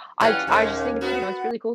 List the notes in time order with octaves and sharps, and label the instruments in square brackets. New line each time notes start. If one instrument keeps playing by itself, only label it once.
[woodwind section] E3 G3 [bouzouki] C#4 F#5 [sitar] F4
[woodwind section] D#2 [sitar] A#2 G#3
[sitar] B3 F#4 A#4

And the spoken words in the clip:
I, I just think it's, you know, it's really cool.